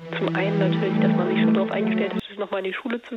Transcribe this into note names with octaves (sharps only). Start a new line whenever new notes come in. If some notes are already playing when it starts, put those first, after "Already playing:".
Already playing: E3
G3
A3
A3
F#3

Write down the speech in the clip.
zum einen natürlich, dass man sich schon darauf eingestellt hat, nochmal in die Schule zu